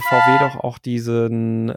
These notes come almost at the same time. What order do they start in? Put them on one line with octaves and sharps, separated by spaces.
B5 F5 A5